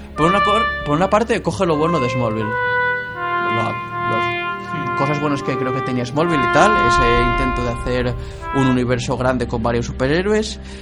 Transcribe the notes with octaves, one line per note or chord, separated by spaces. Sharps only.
D5
C5
B4
F4
F4
F4
G4
F4
E4